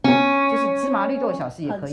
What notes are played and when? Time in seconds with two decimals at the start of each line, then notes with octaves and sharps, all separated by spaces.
0.04 C#4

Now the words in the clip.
就是芝麻绿豆小事也可以。